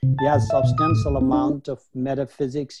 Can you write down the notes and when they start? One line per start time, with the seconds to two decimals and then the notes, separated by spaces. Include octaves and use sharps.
0.03 C3
0.19 A5
0.35 A2
0.50 E5
0.63 B2
0.78 D#6
0.90 A2
1.08 D2
1.21 C4
1.33 D4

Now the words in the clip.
he has substantial amount of metaphysics.